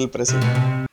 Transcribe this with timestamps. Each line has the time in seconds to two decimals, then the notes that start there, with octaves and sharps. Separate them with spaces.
0.28 C3
0.42 B2
0.55 C3